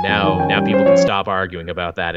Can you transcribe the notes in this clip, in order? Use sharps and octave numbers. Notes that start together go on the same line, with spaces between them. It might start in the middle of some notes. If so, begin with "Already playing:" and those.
Already playing: G#5
F2
D#3
C#4 G5
G3
C#4 C5
F3 C#5